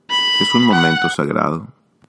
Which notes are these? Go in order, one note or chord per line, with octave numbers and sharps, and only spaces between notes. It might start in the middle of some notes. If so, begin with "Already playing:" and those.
B5
F#5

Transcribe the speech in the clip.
Es un momento sagrado.